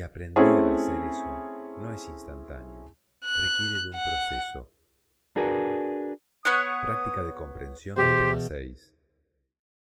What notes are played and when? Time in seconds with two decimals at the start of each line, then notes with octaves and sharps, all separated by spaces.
0.36 A3 C4 C#4 E4 G#4
3.25 F#6
3.95 F#5
5.36 D4 F#4 G#4 A#4 B4
6.45 B3 C#5 F#5 D#6
7.97 E2 B2 G4 C5